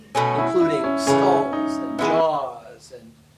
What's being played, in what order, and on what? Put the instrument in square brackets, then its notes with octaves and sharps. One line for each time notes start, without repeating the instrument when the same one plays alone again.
[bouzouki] B2 A3 C#4
[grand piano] E4
E4
C#4
[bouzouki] C#3 E3 A3 [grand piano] C#4
[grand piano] D#4
[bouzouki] E3 G#3 B3 [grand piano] E4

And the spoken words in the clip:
including skulls and jaws and